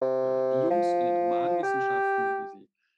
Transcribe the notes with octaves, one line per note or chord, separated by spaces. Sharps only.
C3
F3
G4